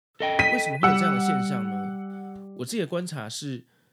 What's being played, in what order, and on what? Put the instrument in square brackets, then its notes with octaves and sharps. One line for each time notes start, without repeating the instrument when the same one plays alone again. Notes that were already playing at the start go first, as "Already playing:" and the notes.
[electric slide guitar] A4 D#5 G5
[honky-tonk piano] B6 D#7
[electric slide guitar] G3 G4 [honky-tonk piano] F#5 E6